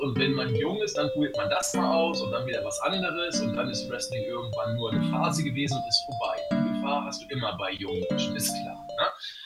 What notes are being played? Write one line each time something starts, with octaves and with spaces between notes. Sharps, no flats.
D3 G3 C4 A4
A4
A#4
C5
D5
G3 C4 A#4
C5
D5
E5
G3 A#3 D4 D5
C5
C5
D5
E3 G3 A#3 D4
F5
F5
E5
D5
G3 A#3 D4 E5
A4
A#4
C5
D3 G3 A#3 D4 D5
F5
D5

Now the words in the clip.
und wenn man jung ist, dann probiert man das mal aus und dann wieder was anderes und dann ist Wrestling irgendwann nur eine Phase gewesen und ist vorbei. Die Gefahr hast du immer bei jungen Menschen, ist klar. Ne?